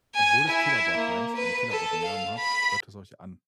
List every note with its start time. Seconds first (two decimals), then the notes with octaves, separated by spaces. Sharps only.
0.15 G#5
0.48 E4
0.97 A#3
1.36 B4
1.71 A4
2.04 F5
2.38 B5